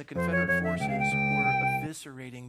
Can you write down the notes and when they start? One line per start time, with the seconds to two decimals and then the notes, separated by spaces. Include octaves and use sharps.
0.16 F2 C5
0.32 C#5
0.48 F2 C#5
0.64 E5
0.80 C#2 G5
0.89 F5
0.99 G5
1.12 C#2
1.44 C2